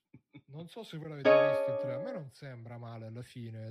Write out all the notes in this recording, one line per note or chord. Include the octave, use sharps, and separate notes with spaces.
C#4 D4 G#4 C#5 D#5